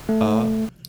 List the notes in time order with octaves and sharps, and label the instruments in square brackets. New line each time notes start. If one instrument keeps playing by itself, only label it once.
[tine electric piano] A3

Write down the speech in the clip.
à